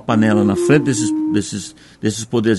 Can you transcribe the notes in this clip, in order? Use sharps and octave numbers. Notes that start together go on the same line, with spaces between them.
D4
F4
F4
D4
D#4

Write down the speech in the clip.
panela na frente desses, desses, desses poderes,